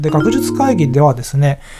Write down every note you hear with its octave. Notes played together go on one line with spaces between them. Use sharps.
G#2 D#4
F4
A#3
G#2
A#3